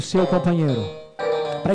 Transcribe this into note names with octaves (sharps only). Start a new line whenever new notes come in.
C#3 G4 C5 E5
D#3
E3 A#4 D5 G5
D#3
D3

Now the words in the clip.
seu companheiro para